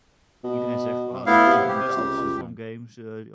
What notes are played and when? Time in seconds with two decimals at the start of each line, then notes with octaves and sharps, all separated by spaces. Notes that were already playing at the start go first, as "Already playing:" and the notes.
0.44 B2
1.27 A2 B3 E4 F5
1.46 C3
1.69 G4
1.97 C#2